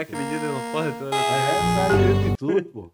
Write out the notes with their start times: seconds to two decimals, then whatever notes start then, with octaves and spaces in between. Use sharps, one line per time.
0.14 A#3
1.12 G#4 E5
1.55 A#1 F2
1.90 G1 F#2 B2 F#4 G4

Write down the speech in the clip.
acredita na porra toda também. É, os caras acreditam em tudo, pô.